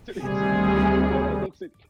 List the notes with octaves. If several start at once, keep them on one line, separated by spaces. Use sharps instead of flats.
D2 C3 D#3 G3 G#4